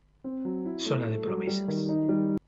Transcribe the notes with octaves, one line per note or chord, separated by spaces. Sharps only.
C4
F#3
E4
A3
A3
F#3
G3
D#3
D#4
G3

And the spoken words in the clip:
Zona de Promesas,